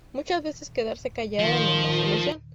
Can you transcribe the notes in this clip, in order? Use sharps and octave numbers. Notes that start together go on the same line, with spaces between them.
D#3 F3